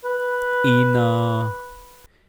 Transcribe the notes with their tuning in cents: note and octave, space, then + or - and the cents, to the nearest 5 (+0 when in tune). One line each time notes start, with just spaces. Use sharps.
B4 -5